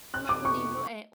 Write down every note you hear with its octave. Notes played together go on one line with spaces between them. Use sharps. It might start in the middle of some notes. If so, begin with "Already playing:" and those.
F#6
D6
C#6